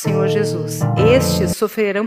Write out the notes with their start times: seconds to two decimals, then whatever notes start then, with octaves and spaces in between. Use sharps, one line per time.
0.04 A#2 D#3 A4
0.80 A#2 D3 G3
0.97 F2 D3 A3 B4 E6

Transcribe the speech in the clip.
Senhor Jesus. Estes sofrerão